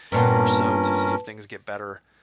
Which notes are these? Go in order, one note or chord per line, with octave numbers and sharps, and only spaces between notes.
G2 A#2 B3 C#4 A#4 B4 A5